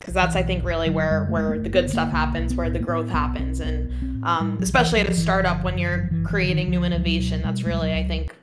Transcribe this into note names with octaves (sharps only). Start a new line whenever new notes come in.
B1
E3
B1
F#1
D3 F#3
F#2 G3
A3
F#1 G#3
A#3
A3
F#1
B3
D3
A#3
B1 A#3
B1
B3
A2
A#3
A2 B3
B1 B3
B1 C4
B1 B3
B1
C4
A2
A2 G3
F#3
B1
F3
E3
B1
F#3
F3
G1 E3
F3
D3
F#2
G1 F3
F3
E3
G1
E3
D3
D#3
C#2 F3
C#2 F3
F#3
B2
B2 G3
G#3
C#2 G3
F#3
C#2